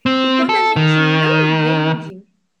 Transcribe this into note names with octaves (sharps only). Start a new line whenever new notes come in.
C4
A4
D#3